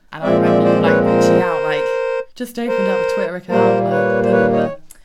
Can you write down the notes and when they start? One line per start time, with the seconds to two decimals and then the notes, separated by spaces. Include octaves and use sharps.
0.23 A#2 F3 G#3 C4 D5 E5
0.44 D5 E5
0.64 C5 D5
0.84 B4 C#5
1.05 A#4 C5
2.68 A#4 C5
3.50 A#2 G3 A#3 A#4 C5
3.91 B4 C#5
4.23 C5
4.32 B4 C#5
4.52 C#5 D#5
4.63 C#5